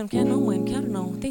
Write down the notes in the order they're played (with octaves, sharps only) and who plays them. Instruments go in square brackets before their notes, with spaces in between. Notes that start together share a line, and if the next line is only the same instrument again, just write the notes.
[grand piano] A#2 G#3 C#4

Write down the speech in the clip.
não quer? Não, mãe, não quero não. Tem